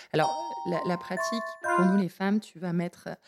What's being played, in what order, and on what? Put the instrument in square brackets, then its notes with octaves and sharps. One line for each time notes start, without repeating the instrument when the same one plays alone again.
[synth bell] G5 A#5
[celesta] C6
[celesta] E5 C6 C#6 [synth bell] A6
[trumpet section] F4 [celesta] D#5 F5 B5 [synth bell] F#6 G6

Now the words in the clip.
Alors, la, la pratique, pour nous les femmes, tu vas mettre